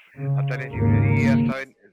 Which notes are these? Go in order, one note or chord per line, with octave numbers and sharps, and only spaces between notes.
C#3
G#1 D#2 C#3 A#3